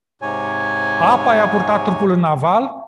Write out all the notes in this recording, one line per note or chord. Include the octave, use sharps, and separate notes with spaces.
G#2 C3 C#5 G#5